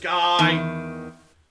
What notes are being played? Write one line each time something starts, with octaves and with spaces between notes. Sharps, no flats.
E2 D#3